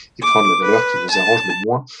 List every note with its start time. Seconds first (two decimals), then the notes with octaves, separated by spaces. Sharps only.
0.23 D6
0.63 B4
1.12 A5